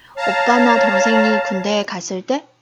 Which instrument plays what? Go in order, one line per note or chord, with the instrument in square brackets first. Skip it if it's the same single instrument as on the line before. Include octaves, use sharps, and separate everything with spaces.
[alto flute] C#5 [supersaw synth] F5 A5 A#5